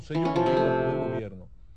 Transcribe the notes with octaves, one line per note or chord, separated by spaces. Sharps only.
E3
C#4
F3
C3
A3